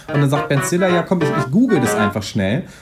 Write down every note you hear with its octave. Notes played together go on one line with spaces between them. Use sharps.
D#3
D3 E3 E4
D#3 F3 F4
E3 F#3 F#4
E4
F#3 G#3 F4
G3 A3
E4
F4
F#4
G3
F#3 G#3 G4
F4